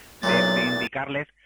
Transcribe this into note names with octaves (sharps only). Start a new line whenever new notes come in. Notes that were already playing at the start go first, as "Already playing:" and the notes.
B1 E2 A#2 F#3 A6